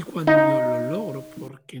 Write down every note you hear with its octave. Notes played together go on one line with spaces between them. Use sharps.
D#4